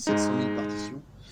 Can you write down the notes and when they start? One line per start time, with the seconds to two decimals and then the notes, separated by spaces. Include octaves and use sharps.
0.07 G#2 G#3 D#4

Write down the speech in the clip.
700 000 partitions.